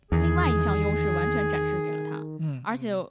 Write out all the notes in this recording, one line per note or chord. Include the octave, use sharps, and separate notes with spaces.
E2 D#3 G#4